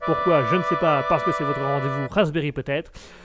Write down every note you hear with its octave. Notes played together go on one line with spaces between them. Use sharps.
B4 D5 E5 D6